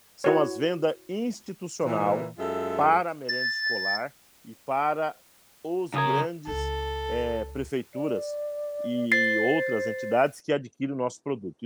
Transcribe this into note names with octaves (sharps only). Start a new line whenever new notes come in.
E4 F#4 C#5
A#2 E3
F#2 G#3 F4 A4 E5
A6
F#2 C#3 A#4 D#6 G#6
C#2 E4 A4
D5
C5 A6 C7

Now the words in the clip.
são as vendas institucional para a merenda escolar e para os grandes é, prefeituras e outras entidades que adquirem o nosso produto.